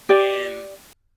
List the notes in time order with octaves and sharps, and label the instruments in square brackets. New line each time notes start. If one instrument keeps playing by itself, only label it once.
[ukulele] G4 D5